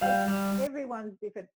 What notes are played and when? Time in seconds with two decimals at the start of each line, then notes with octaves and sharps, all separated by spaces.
0.01 G3 F5
0.28 G3